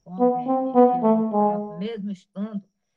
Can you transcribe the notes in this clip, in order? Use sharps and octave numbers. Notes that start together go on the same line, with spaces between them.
B3
C4
B3
A3
G#3